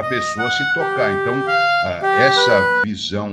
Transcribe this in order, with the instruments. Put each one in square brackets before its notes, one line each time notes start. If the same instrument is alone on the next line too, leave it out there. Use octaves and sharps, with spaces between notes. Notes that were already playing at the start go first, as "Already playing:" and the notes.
[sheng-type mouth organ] D#5
F#5
G4
F5
G4
B4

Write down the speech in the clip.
a pessoa se tocar. Então, essa visão